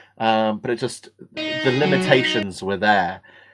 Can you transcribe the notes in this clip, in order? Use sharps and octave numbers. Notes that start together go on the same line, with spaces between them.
D#4
G#4
F#3
D#4